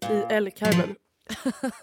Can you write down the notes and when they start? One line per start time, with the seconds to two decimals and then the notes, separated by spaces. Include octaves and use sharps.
0.02 A#2
0.65 F#3
0.72 F3